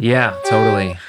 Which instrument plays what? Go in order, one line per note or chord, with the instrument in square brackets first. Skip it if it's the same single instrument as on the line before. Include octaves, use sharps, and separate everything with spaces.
[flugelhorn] C#5
[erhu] G4